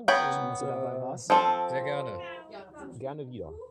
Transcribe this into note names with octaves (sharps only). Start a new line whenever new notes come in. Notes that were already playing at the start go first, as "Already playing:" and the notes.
B3 C#5 G5 A#5 B5
F3 C4 A4